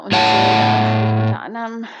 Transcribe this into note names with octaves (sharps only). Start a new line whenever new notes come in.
A2 C#5 F#5 A5